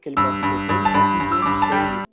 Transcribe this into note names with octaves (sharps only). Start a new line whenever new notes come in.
G2 E6
G2
G2
A5
G2 B5
G2
E6
G2 D6
B5
A5
G3 G5